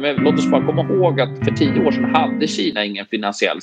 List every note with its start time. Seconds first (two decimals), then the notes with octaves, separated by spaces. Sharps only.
0.18 F#3 C4 D#4
0.60 C#3 G4
1.42 A2
1.65 G#3 A#3 C4 G#4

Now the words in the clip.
Men låt oss bara komma ihåg att för tio år sedan hade Kina ingen finansiell